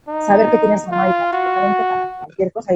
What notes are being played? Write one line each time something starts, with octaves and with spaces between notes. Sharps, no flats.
D#4
F4
F#4